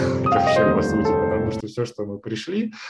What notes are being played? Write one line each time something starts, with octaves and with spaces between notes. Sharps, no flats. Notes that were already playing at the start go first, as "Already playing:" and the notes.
Already playing: G1 F2 C3 G3
D#6
F5
G5
D#5
C5
F1 D#2 D3 G3
A4
A2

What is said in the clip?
делать вообще по сути, потому что все, что мы пришли,